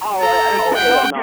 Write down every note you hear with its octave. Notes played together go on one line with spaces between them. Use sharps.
A4 A#5
F#5 G5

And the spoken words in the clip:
Oh, oh hell y'all no.